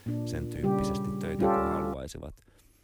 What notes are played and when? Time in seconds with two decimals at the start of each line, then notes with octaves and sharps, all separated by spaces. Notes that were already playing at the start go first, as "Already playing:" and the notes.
0.06 A#2 D4
0.64 C#3 G3 G4
1.39 G3 C#4 F4 G4 A4